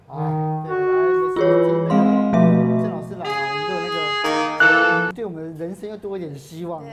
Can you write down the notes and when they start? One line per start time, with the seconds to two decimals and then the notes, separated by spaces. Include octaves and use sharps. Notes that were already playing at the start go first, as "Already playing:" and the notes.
0.12 D#3
0.68 F#4
1.36 E3 F4 G#4 C#5
1.90 G#3 C4 F5 C6
2.33 B2 F3 A3 E5
3.25 G#4
4.23 D#3 A#3 D#4
4.60 E3 A#3 A4 F#6